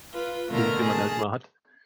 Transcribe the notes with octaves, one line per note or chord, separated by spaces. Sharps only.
F4 B4
B2 D3 A3 A#4 F6
G#4 A5